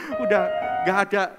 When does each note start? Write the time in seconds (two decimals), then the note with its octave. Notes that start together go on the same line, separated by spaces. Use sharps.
0.12 D#5
0.36 F5
0.62 F#5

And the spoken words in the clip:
udah nggak ada